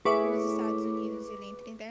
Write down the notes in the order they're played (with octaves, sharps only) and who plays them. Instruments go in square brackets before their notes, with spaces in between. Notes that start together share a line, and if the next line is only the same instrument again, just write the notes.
[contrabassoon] A2 [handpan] G#4 [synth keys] B4 D6 [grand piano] E5 C#6